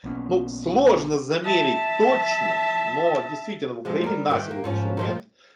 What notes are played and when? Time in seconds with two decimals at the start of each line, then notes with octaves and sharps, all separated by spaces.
0.04 B1 A#3 B3 C#4
1.44 E5 A5
3.85 C3 F3 G#3
4.04 G3 A#4
4.29 D#3 E3 G4
4.51 A#3
4.64 G#2 F3 C#4
4.97 A#2 F3 D#4